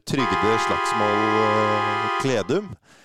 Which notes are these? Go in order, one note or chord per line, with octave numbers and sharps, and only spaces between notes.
F4 G4 G#4 G#5 B5 C6